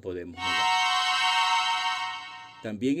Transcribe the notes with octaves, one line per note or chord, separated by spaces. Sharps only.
F#5 A#5 C6 C#6 E6 G6